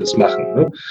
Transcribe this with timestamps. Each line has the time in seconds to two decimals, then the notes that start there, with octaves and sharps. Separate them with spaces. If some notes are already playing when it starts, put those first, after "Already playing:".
0.01 G#4
0.07 C5
0.14 F#4
0.20 E5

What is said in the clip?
das machen. Ne?